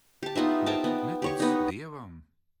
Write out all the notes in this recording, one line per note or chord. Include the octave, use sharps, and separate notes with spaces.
G4 A5
B3 D#4 F4 E5
A#4 C5 G5 A5
B3
G4 C#5 C#6
B3 D#4